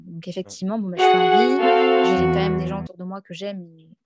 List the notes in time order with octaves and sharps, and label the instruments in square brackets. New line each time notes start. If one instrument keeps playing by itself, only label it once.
[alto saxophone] F#4 [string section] G#4 F#5
[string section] C4 A4 F5
E2